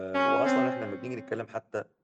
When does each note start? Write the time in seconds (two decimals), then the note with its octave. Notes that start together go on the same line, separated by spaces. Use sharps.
0.15 C#4
0.45 C4